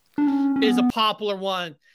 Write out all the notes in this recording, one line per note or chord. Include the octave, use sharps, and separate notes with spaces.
D4
C#4
C#4
B3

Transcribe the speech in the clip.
is a popular one